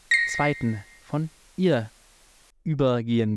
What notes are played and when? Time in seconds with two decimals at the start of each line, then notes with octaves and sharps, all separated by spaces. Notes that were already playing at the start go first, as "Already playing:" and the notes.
0.11 A#6 C7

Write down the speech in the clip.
zweiten von ihr übergehen.